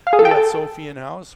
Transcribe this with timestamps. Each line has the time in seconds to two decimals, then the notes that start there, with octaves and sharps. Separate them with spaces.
0.07 F5
0.13 G#4
0.19 A4
0.25 G5
0.31 A4